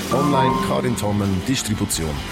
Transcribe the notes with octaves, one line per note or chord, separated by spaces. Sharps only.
F3 D6
C6
C3 A#5
C6
G3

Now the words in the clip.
Online Karin Tommen, Distribution